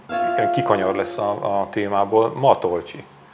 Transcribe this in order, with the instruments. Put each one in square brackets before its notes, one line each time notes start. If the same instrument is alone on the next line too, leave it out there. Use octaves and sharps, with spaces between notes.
[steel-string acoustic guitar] F4 C#5 E5 F5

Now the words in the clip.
kikanyar lesz a, a témából, Matolcsi